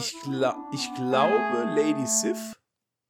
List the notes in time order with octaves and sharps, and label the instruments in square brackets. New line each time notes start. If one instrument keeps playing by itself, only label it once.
[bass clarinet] E4
B3
C#4
D4
C#4
B3
[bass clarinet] A3 [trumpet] G#4